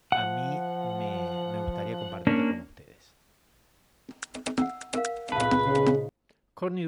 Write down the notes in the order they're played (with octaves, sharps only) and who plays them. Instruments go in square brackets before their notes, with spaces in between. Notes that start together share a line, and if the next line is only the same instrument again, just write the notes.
[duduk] F3 [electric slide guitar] F#5
[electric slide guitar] A#3 C#4 D4
[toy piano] F#5 E6
A#4 F5
[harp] C#2 A#2 [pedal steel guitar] B4 [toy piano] F5 A5
[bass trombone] C#3 [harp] D#4 C5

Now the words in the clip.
a mí me, gustaría compartirla con ustedes. Courtney